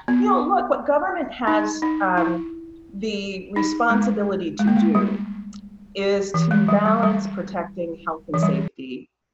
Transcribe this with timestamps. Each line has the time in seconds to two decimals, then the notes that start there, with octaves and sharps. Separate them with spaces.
0.08 B3
1.47 D#4
1.82 D#4
2.17 E4
3.56 D#4
3.90 G#3
4.59 G#3
4.67 A#3
4.77 G#3
4.95 G3
6.34 E3
6.51 G#3
6.68 G3
6.86 G3
7.03 G3
8.34 E3
8.43 G3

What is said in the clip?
You know, look, what government has um, the responsibility to do is to balance protecting health and safety